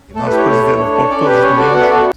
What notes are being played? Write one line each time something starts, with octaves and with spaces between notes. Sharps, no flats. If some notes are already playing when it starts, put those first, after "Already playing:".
A3 A4
B4
E4 G4
C#5
A3 C#5
E4 A4
D4
A4
C#4 D5
G4 B4
C#4 C#5
F#4 A4 D5
B3 F#5
E5
F#4 A4 D5